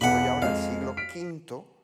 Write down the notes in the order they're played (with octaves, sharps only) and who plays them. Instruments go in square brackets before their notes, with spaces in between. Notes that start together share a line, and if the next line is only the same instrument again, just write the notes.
[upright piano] B1 E2 B3 [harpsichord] F#5 B5
[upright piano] F2 G#3 [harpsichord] F5
[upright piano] F6 B6 D7